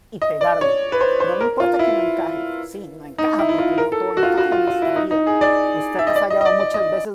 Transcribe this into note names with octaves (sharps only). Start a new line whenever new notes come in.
D#5
D5
C#5
B4
C5
C5
A#4
F4
E4
D#4
E4
E4
F4
A#4
A4
F#4
F4
F#4
F4
F4
E4
D#4
D#4
G#4
D5
E5
D#5
D5
D#5
D#5
D5
D5
D#5